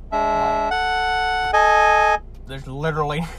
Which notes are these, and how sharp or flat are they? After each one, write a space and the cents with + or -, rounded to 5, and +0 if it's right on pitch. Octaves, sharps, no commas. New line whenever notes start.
G#3 +0 D4 -30 E5 +0
A4 +0 F#5 +0
A4 -20 D#5 +0 G#5 +0